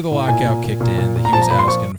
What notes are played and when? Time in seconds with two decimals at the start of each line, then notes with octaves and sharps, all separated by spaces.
0.11 A2
0.28 A#2 G#5
0.46 A#2
0.64 A#2
0.81 A#2
0.98 A#2
1.16 A#2
1.25 A#5
1.33 F3 A5
1.42 A#5
1.50 A#2 B5
1.59 C6
1.68 F3 C#6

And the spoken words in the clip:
the lockout kicked in that he was asking